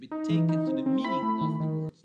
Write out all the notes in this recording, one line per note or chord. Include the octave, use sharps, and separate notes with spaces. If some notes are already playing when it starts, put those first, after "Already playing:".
D#4
E3
D#4
C4
C4
E4 B5
A3
D#3
D#3